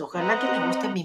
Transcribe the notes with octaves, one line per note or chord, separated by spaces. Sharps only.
C4 B4 D#5 F#5 A#5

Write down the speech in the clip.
Ojalá que les guste mi